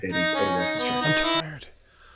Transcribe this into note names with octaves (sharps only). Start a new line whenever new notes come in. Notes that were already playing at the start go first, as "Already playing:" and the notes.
D#4
C#4
D#4
B3
D#4
E4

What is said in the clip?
it is otherwise distracting. I'm tired.